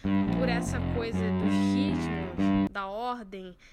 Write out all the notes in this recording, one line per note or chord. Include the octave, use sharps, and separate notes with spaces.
G2
A#1
F1
F#2
G2
E2
G2